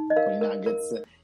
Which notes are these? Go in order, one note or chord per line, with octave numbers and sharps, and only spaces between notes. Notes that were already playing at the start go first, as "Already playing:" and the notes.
Already playing: D#4
D#5
A#4 F5
A#4
A#4